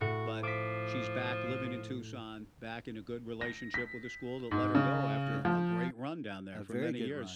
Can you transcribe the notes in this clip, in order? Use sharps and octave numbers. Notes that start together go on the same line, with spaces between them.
A2 F#4
F3 D6 B6
A#6
B6
G#2
C#3
F3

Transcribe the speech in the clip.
but she's back living in Tucson, back in a good relationship with a school that let her go after Yeah. a great run down there A for many years, run.